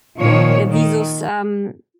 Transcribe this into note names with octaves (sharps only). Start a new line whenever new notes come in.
A#2 D#3 F3 C#5
D#3